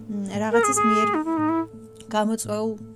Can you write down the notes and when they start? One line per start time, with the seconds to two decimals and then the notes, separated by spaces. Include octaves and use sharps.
0.51 A#4
0.63 G#4
0.75 G#4
1.14 D#4
1.24 E4
1.37 D#4
1.49 E4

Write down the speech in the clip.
რაღაცის მიერ გამოწვეულ